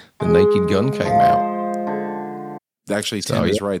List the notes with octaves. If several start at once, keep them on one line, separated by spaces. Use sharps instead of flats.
G#3
F3
C5
D3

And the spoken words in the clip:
The Naked Gun came out. Actually, Tim so, is right.